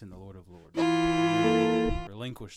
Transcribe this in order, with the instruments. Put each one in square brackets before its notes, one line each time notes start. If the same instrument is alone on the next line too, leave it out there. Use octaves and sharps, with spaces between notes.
[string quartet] E3 F4 [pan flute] E4
[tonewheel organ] A#3 A4